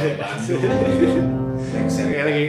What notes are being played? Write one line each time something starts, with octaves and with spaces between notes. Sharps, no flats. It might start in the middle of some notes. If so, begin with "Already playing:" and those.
G#1 C#2 F#2 A2 C3 C4
A#1 C3
F#2 A2 E3 C4